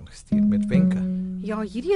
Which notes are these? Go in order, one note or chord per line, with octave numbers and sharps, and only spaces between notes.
G#3
F#3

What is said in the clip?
gestuur met wenke. Ja, hierdie